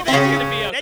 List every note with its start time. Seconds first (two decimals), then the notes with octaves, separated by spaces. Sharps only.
0.08 C4
0.13 C#3 C#4